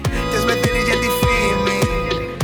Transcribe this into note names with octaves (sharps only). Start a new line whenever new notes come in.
B4 D#6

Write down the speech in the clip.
Κι ας με θέλεις για τη φήμη.